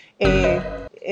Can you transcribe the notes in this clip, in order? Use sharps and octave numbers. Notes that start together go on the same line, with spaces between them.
G1 F#2 D#6 F#6 B6
B4 D#5